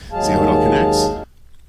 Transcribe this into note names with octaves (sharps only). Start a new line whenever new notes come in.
D#2 F#3 G#3 G#4 F5 A5